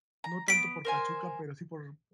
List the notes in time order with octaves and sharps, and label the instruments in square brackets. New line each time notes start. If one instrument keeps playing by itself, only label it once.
[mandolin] A#5
[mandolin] B3 [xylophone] B6 D7
[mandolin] A#4 C5 G#5